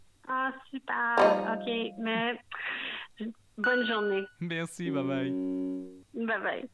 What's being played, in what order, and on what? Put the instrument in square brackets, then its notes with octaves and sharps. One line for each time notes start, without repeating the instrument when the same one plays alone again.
[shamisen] F3 G3 D#4
[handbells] F#6
[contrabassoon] F#2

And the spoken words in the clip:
ah super. OK. Mais bonne journée. Merci. Bye bye. Bye bye.